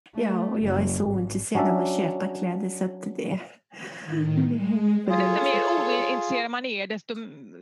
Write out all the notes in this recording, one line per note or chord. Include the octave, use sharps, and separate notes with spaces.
A3
F#1
G#1
F#3 C#4 D4 D5 E5
A2 D#3
G#3
F4 G#4 A4 C#5